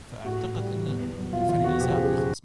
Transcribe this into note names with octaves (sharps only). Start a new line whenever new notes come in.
A2 F#4
A2
G3
E3
E2
E2
F#3
B2 F4
E2 F4
E2 F#4
F3 G4
C#3 G#4